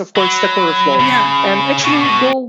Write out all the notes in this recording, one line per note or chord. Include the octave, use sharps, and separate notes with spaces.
F#3 B5
C#3
B2 C#6
D6
B2 C#6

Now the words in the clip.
of course, Stack Overflow. Yeah, And actually, Go